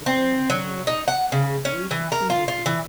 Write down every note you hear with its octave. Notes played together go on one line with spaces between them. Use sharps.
C4
F#3
D#4
F#5
C#3
C#4
E3
A#4
F4
F4
E3